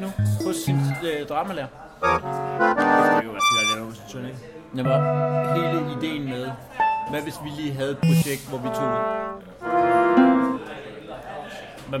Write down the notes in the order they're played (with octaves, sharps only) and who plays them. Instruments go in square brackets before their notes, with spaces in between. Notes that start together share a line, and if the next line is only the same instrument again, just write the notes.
[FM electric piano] G#2
E4
C#3
C7
[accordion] E2 F3 A#4 C#5 D6 D#6
C#3 F#3
A3 C4 F4 B4
D#3 G#3 B3 D4 D#4 D5
D6
[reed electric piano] D3 [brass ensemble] B3 [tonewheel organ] E5
[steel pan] A5
[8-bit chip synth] E3
[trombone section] G3 A3
[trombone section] E3 A#3 [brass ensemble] F4
[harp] C4